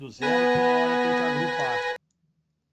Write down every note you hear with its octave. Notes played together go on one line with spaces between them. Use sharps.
B3 B4 G#5 A#6